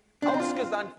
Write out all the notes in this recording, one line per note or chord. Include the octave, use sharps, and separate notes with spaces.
D4
C5
C4
F4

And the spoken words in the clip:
ausgesandt